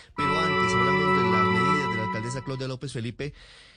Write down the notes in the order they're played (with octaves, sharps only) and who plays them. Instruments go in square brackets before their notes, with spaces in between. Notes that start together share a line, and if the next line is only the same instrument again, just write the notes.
[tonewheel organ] F#2 A4 D6 [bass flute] F#3 [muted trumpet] B5 [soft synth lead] E6